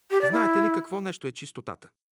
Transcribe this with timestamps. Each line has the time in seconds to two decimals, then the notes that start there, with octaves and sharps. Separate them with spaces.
0.11 G4
0.21 D5
0.32 E4